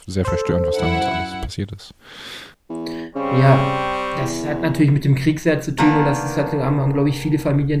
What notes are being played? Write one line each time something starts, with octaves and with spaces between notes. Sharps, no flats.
A4 C5
F#2 E4 F#5
E2
C#3 G3 C4 C#6
E2
D#3 A#3 B3 D4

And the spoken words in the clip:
sehr verstörend, was damals alles passiert ist. Ja, das hat natürlich mit dem Kriegsjahr zu tun und das ist, haben, haben, glaube ich, viele Familien